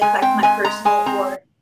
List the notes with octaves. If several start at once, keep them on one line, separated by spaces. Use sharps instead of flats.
G#3 G#5
C4 G5
G#3 G#5
G#3 A#5
G#3 G#5
C4 A#5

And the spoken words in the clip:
affect my personal or